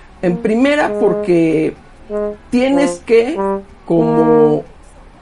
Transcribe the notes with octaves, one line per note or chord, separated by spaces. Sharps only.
A#3
G#3
G#3
F3
G3
A#3